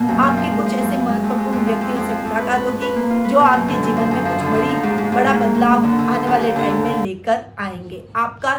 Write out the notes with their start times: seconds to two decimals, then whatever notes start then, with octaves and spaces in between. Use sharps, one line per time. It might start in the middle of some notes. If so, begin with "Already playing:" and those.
Already playing: B2 A#3
0.09 F#2
0.23 F#2
0.37 F3
0.51 G#3
0.66 F3
0.80 F#2
0.95 F#2
1.09 G#3
1.23 F2
1.38 G#3
1.52 F2
1.67 F3
1.81 F2
1.96 F2
2.10 F3
2.25 F2
2.38 B4
2.53 B4
2.68 B4
2.82 B4
2.96 A#3
3.10 F4
3.25 B4
3.40 B2
3.53 F#2
3.68 D3
3.83 F#2
3.97 F3
4.11 F#2
4.25 F3
4.40 D3
4.55 F3
4.69 D#4
4.83 G#2
4.98 G#2
5.12 G#2
5.27 G#2
5.41 A#3
5.55 D#3
5.70 A#3
5.83 D3
5.99 D3
6.12 F3
6.27 D#2
6.41 D#2
6.56 D3
6.70 D#2
6.85 D3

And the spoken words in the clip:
आपके कुछ ऐसे महत्वपूर्ण व्यक्तियों से मुलाकात होगी, जो आपके जीवन में कुछ बड़ी, बड़ा बदलाव आने वाले टाइम में लेकर आएँगे। आपका